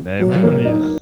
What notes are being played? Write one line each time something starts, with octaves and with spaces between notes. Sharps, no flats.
F#3
A#3
D#4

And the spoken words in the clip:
Bah, oui, mais...